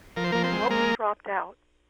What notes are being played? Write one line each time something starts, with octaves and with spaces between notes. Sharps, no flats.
F3 A#4
C5
F3 A#3 A#4
C4 C5
G#3
G#3 A#3 A#4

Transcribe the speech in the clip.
And what was dropped out